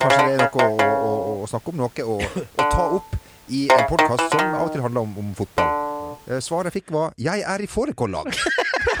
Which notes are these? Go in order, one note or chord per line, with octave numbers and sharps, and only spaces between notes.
C3
C#3
D3
C#3
C3
C#3
D3
C3
C#3
D#3
E3
D3
D#3
D3